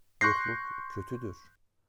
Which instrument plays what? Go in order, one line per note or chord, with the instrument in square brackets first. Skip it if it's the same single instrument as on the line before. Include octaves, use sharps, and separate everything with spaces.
[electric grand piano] C6 C#6 F#6 G6 A#6 C7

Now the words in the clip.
yokluk kötüdür.